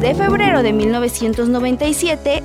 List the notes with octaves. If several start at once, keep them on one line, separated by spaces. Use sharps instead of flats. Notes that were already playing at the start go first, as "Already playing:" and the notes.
Already playing: D#2
F3
A#3
C#3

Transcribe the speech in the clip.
de febrero de 1997